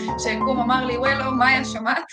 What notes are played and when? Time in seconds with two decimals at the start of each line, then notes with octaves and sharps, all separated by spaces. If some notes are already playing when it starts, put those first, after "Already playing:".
Already playing: F#3 A3
0.08 D2 A#5
0.25 A3
0.40 D2 C6
0.57 D3
0.74 D3
0.90 D2
1.06 A2 D6
1.22 A3
1.38 A3
1.54 A3